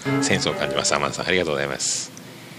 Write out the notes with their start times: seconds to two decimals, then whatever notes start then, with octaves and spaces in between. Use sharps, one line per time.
0.05 C#3 G#3 A3 A4 C5
0.21 B3 C#4
0.47 G3 G#3
0.89 B4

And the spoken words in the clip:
センスを感じます。アマンさんありがとうございます